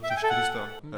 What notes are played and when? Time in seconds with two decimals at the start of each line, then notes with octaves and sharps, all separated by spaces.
0.03 E5
0.10 G5
0.17 G#5
0.23 A4
0.30 F#5